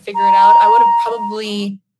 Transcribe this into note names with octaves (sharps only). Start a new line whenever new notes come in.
A#5